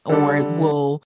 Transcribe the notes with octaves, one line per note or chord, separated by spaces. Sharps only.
D3 G3 D4 A4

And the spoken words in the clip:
or will